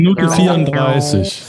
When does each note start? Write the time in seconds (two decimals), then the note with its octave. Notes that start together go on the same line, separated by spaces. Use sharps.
0.18 E3
0.46 F#3
0.63 C#3
0.73 D3
1.19 G3